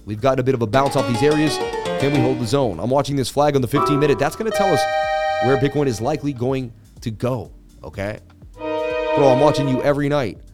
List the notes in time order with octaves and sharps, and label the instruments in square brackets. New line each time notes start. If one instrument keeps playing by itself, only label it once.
[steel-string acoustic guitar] A#2
D#2
C#4
G#4
D#5
F#4
A#4
A4
F3
D4
D#3
[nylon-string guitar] E4 F#4 G4 [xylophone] C#6 D6 E6
[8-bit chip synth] D#5 G5
[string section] D#4 A#4 B4 D#5